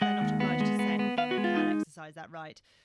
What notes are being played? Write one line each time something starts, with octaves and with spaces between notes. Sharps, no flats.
G#3 F#5
D#2
B3
G#3
B3
B3
B3 F5
F#4
G#3
F4
D#4